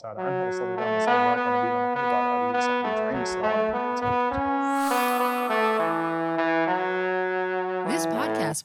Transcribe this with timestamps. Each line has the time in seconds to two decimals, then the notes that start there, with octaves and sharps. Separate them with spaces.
0.18 F#3
0.77 A3
1.07 B3
1.36 B3
1.96 B3
2.54 B3
2.84 A3
3.13 F#3
3.43 A3
3.73 B3
4.01 B3
4.31 C#4
4.90 B3
5.20 B3
5.49 A3
5.79 E3
6.38 E3
6.67 F#3
7.85 E3
8.15 A2